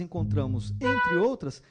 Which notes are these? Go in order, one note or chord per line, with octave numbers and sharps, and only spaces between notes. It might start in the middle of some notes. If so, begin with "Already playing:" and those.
G1 G#2
B4